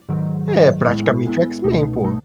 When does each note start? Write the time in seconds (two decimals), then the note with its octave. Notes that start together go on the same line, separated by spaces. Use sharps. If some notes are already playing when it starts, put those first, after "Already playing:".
0.09 G#2 D#3 F#3
0.47 G#2 D#3 F#3
0.86 A2 G#3 B3 E4
1.25 A2 G#3 B3 E4
1.64 C#2 B2 A3 D#4
2.04 B2 A3 D#4